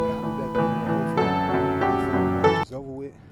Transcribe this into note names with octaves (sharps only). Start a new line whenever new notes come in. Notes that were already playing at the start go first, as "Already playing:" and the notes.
Already playing: A2 E3 B4
A2 E3
A2 E3 B4
A2 E3
F#2 F#3 A4
F#2 F#3
F#2 F#3 G4
F#2 F#3
E3 A4